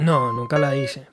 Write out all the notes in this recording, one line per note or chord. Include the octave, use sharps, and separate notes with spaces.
C6
C#5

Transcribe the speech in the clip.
No, nunca la hice.